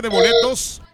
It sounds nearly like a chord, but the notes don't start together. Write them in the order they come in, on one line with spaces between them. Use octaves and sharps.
E5 A#4 F5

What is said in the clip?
de boletos,